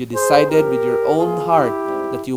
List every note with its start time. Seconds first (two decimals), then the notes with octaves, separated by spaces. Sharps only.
0.14 G#4 C5
0.48 A#2 F3 C4 G4 A#4
1.17 F2 E3 A#3 F4 G#4
1.51 E4 G4
1.85 G#2 G3 C4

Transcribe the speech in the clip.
you decided with your own heart that you